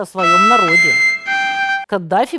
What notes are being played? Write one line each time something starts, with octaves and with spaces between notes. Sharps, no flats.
E5
C7
G5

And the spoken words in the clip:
о своем народе. Каддафи